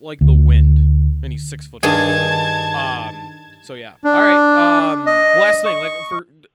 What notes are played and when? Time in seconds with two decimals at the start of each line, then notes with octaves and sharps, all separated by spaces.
0.21 D2
1.83 G2 D#3 G#4 A5 G#6
4.04 D4
5.06 D#5
5.65 C#6